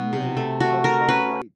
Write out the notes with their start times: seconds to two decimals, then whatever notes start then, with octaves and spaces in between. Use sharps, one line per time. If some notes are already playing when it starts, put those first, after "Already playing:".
Already playing: B2 D#4 F#4
0.13 C3
0.37 A3
0.60 A3 F#4
0.84 A3 A#4
1.09 C#4 B4